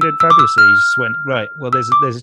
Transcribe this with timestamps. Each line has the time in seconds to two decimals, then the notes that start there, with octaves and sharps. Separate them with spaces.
0.01 E6
0.20 E6
0.30 D6
0.39 E6
0.58 F6
1.73 E6
1.92 D6